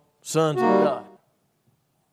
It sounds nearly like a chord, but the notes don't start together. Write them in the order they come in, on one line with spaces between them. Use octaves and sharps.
F#4 A#3 D#4 G3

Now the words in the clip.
sons of God.